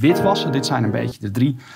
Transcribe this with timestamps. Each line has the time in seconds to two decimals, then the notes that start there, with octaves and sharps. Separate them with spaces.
0.09 D#3 G3 A#3 D#4 G#4
0.83 B2 G3 B3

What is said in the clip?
witwassen. Dit zijn een beetje de drie